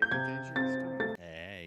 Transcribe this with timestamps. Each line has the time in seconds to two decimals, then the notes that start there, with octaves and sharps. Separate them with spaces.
0.02 G6
0.12 C3 G#6
0.56 C4 A6
1.00 A3 A6